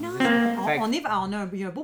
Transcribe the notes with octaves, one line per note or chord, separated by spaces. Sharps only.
C4
A#3